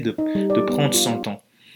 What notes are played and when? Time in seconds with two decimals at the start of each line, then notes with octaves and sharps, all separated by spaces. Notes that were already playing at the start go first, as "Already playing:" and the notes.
0.18 D#4
0.35 G3
0.50 D5
0.69 B3
0.94 F4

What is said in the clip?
de, de, prendre son temps.